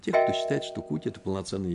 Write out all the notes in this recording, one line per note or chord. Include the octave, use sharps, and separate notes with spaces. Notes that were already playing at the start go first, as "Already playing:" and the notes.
F#4 A#4 D#5 E5 G5 G#5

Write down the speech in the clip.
тех, кто считает, что кути– это полноценный